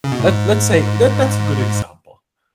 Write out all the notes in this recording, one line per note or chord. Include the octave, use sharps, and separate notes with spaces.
C#3
B2
A2
G#2